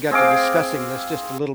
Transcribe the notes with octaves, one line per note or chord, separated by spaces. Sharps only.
C4 G#4 F5 D6